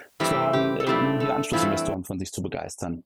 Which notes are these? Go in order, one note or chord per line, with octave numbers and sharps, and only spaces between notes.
G2 E3 A3 C4 E4 G4
G4
A4
G2 E3 A3 C4 E4 G4
A4
G2 E3 A3 C4 E4 F4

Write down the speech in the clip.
zu haben, äh, um hier Anschlussinvestoren von sich zu begeistern.